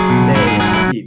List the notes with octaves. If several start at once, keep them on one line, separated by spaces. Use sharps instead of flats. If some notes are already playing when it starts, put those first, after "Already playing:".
Already playing: F#3 G#4
B2
G#2 E4
G#4
F#3 G#4
E4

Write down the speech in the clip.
ideia, Davi?